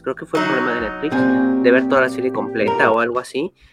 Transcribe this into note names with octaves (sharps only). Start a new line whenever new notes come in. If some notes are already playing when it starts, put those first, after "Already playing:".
F#3 D#4
A#2 C4 G4 G#5
A#4